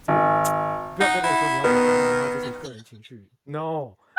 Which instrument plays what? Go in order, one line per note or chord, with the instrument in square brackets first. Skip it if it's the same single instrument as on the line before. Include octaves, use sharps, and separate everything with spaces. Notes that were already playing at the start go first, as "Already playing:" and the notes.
[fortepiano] G#1
[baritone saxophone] D#4 [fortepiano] F#5
[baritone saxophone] E4
[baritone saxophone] D#3 [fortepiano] B3